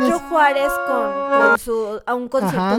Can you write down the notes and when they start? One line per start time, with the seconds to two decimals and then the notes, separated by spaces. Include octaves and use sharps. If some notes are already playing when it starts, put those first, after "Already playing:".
Already playing: C#5
0.11 C#4
0.37 F4
0.63 F4
0.88 C#4
1.14 C#4
1.31 C#5
1.39 G#3 A#4